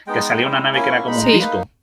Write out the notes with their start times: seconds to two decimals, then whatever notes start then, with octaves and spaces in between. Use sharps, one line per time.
0.07 G#3 B3 D#4 G5
0.24 G5
0.40 G#3 C#4 E4
0.73 A#3 C#4 E4 G#5
0.90 C#6
1.07 G#3 D#4 B5
1.23 A#5
1.39 A#3 D#4 B4